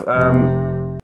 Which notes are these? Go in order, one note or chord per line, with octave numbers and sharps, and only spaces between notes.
F1 C3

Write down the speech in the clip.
ehm,